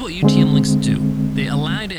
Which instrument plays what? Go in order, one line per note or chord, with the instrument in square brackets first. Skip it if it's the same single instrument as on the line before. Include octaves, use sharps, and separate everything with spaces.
[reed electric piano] D3 G#3 C4